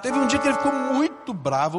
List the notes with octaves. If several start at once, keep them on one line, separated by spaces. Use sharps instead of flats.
C#4 D4 A4